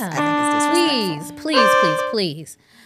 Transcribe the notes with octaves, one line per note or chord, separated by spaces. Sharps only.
D4
C5 D5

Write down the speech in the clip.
Yeah. I think is disrespectful. Please, please, please, please.